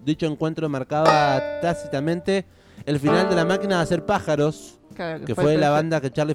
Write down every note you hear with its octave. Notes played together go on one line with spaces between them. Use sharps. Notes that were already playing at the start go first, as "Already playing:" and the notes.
D4 D#5
G3 A3 D4